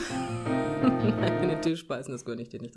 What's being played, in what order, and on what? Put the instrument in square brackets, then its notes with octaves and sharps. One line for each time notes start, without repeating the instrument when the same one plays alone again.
[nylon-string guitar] C3 [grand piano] F3
[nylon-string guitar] A#2
[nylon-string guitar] C3 [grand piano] A3 D#4 A#4
[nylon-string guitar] D3
D3
[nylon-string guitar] C3 [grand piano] F3
[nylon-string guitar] A#2
[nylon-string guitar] A#2 [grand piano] A3 D#4 A#4
[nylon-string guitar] D3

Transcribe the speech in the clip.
Nein, in den Tisch beißen, das gönne ich dir nicht.